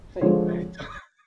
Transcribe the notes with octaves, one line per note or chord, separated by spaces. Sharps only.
D3 F3 G#3 C4 C#5